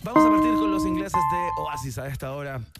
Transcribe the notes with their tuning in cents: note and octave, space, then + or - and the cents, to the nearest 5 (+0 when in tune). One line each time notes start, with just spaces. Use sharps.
D#4 +0 C6 -5
A5 +0 C6 -5